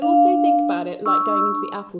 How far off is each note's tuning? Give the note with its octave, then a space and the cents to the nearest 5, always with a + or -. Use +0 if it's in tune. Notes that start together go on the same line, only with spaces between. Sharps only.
D4 +0 F5 +0
D4 +20 C#6 +0 E6 +0